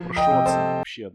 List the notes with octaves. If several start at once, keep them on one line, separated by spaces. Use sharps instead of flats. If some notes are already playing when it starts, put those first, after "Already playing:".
Already playing: F3
D#5 G5
C3
A4 C5